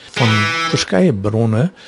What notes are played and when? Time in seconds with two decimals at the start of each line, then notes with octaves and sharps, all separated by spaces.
0.17 G#3
0.22 B3
0.27 E3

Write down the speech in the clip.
van verskeie bronne,